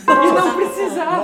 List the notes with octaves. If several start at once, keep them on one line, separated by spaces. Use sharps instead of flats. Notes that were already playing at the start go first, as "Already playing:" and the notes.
C5
C#4
C5